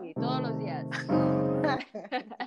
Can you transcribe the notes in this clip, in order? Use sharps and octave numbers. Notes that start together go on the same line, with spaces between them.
C3 D#3 A3
F#2 C#3 G#3 C4 D#4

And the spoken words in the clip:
que sí, todos los días